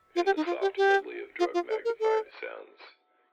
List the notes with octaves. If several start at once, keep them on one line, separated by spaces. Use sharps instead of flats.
F4
G4
D#4
F4
G4
G4
F4
F4
A4
A#4
A4